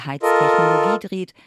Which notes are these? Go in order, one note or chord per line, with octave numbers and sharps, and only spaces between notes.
F4 A4 A#4 D#5